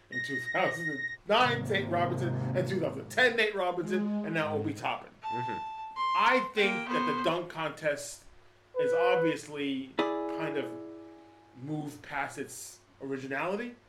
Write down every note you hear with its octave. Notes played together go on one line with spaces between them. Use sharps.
A#6
G#1 G#2 C3 A#3
G#3
G#2
A5
C6
A#3 G5
B3 C5
B4
E4 G#4 D5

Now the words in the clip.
In 2009, Nate Robinson. In 2010, Nate Robinson. And now Obi Toppin. Mm-hmm. I think that the dunk contest is obviously kind of moved past its originality.